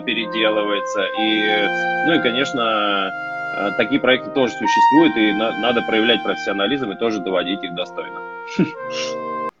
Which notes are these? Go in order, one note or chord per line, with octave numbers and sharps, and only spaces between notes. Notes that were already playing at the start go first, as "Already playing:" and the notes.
Already playing: F3 D#4
C5
F3 A#3 F4 G5
F5
C3 D#3 C4 D#4
D#5
G5
A#5
D#3 A#3 F4 G5
F3 C4 F4 F5
A#4
C3 D#3 A#3 C5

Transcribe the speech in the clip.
переделывается. И, ну и, конечно, э, такие проекты тоже существуют, и на, надо проявлять профессионализм и тоже доводить их достойно.